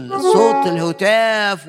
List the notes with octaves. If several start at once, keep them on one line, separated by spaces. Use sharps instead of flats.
G4
C#4
F#4
A4
C#4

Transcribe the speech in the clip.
صوت الهتاف